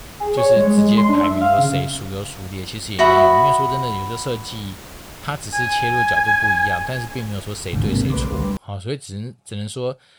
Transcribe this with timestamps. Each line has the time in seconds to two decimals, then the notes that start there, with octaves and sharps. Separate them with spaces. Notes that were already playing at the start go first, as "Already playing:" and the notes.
0.20 G#4
0.37 C#5
0.56 G#3
0.78 G#3
0.98 C6
1.09 D4
1.23 E5
1.41 F5
1.58 C#3
2.99 F#4 E5 B5 D#6
5.54 G#5
7.73 A1 D#2 G#2 C#3 D4
7.88 C3 A#3
8.10 B1 A3 B4 C6 D6
8.25 D2
8.40 G3 D4